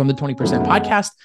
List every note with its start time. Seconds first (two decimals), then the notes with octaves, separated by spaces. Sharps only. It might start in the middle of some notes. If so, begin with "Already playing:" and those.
Already playing: C#4
0.40 F#2 D#3 A3 B3 E4 B4
0.60 G#3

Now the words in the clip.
on the 20% podcast.